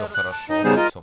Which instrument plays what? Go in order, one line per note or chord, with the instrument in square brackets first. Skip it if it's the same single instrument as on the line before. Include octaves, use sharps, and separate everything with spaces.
[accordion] F#6
A5
D#4 D#5
C#3 G3 B3 D#4 G#4 C5
F4 A#4 D#5